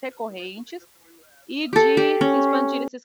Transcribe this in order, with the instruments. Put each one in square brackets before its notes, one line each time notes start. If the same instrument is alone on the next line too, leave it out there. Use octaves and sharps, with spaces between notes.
[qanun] G4 A4
G4
C#4